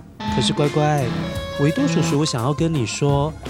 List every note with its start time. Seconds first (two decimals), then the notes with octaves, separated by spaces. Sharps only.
0.20 G#3 A5
0.57 F4
1.01 G2 E3
1.23 C#5
1.79 E3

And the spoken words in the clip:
可是乖乖。维多叔叔想要跟你说，